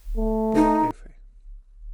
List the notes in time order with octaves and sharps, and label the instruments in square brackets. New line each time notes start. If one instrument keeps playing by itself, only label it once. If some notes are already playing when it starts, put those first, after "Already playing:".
[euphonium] A3
[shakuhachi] D#4